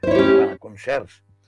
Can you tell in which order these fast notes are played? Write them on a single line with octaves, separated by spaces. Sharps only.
C5 E4 C#5 G4 C#4